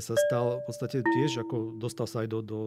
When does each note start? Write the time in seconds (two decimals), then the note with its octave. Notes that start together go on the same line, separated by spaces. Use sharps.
0.17 D5
1.06 E4